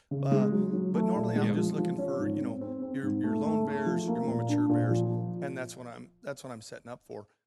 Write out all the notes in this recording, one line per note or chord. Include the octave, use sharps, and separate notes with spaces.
C#3
G#3
F#3
F#3
A3
A#2
G#3
F3
F3
C#4
G#2
C4
C4
C4
G#2
A3
A3
A3
F3
A#3
A#2
D4
A#2
F3